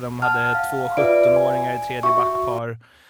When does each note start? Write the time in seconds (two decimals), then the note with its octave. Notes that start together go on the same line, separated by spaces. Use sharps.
0.22 F#5 A5 F6
0.55 F5
0.97 F4 B4 D5 E5 D7
1.36 G#5
2.03 F#4 E5 C#6